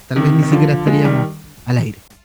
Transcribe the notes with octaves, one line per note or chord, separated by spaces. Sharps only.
C3 D#3
D#3
D3 F3
F3 G#3
D#3 G3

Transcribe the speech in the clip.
Tal vez ni siquiera estaríamos al aire.